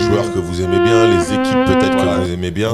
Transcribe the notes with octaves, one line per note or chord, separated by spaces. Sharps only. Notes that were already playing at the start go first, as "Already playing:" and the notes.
Already playing: F4
F4
C4